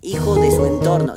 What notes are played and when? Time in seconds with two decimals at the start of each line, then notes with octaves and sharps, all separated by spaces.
0.13 E2 D#3 B3
0.36 G#4
0.53 B4
0.59 C#5
0.81 D#3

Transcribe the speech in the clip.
Hijo de su entorno.